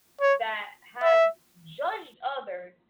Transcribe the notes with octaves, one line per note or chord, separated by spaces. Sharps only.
C#5
E5